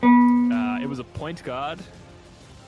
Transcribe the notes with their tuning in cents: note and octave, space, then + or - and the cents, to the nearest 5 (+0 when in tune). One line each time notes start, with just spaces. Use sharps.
B3 -25